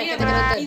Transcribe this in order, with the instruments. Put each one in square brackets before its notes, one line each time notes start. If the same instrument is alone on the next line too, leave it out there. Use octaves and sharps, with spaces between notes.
[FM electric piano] A#1 A2 A3 [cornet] C4